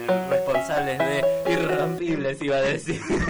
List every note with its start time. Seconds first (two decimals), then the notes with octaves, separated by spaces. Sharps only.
0.09 F#3 C#5
0.31 C#5
0.54 C#4 E5
0.77 F#5
1.00 E3 E5
1.23 C#5
1.45 C#4 G#4
1.69 F#4